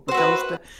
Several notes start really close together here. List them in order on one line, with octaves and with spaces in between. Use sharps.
C5 F#4 E5 B4